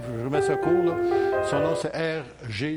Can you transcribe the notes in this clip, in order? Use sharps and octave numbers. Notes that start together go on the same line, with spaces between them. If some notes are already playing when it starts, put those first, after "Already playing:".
Already playing: D5
G4
F4
F4
G4
C5 D#5
B4 D5